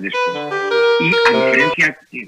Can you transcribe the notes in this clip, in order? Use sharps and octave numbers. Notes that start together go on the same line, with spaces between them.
B4
D3
G4
A#4
A#4
C3
B4